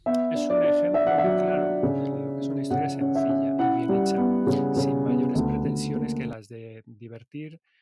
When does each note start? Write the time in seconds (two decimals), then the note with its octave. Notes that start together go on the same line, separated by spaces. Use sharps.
0.06 B3 E5
0.35 D4
0.50 D5
0.64 D4
0.93 D4 E5
1.07 F#5
1.18 E5
1.24 F#3
1.53 D4
1.83 C#3
2.12 C#4
2.41 C#4
2.70 C#3 F#5
3.01 C#4
3.15 E5
3.29 C#4
3.59 E4 F#5
3.89 G3
4.18 B3
4.47 C#3
4.76 C#3
5.06 B3
5.35 D2
5.64 D2
5.95 A#3